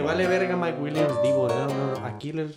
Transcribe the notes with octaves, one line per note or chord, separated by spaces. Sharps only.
B2 C4 F5
E3 F3 D4 F4 A4 D#5
G2 D5
G#3 A3 A#4 C#5 E5 F#5
C3 F#3 G#3 C4 E4
G#2